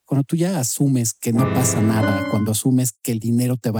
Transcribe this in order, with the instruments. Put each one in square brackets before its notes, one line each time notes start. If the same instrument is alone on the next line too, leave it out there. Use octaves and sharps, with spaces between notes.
[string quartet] F2 G#2 E3 [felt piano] C3 G#3 D6
[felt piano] C#4 D4 F#6 [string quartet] C6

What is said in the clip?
Cuando tú ya asumes que no pasa nada, cuando asumes que el dinero te va